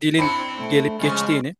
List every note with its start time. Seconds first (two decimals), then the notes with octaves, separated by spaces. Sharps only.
0.19 C4 D4 E4 B5 C#7
0.58 A3
0.99 C#3 F3 G#3 C#4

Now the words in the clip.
dilin gelip geçtiğini,